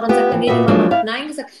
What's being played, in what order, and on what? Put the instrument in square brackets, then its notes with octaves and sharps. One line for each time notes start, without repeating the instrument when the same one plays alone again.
[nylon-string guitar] B3 F4 G4
E3 F3
A#2 A#3 B3 F#4 B4 E5
F3 F#3 G#3 A#3 D4 D#4
E4 F5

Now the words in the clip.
Dann sagt er, nee, die Mama hat Nein gesagt.